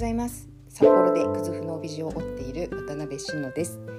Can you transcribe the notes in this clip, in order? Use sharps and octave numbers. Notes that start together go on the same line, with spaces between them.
D4 A4 B4 C5 E5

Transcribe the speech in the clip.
ざいます札幌でくずふの帯地を折っている渡辺真乃です、